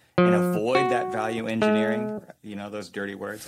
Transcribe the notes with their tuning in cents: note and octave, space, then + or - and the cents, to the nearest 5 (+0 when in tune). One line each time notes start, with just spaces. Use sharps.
F3 +35
F#4 +0
G#3 +45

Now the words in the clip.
and avoid that value engineering, you know, those dirty words.